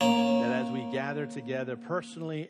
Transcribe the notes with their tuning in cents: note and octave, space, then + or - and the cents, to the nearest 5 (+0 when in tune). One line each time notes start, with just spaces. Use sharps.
A#3 +10 C#4 -20